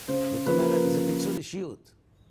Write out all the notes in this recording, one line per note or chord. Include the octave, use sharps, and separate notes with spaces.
C#3 C5
F3 A#3 B4
A#4
B4
C#3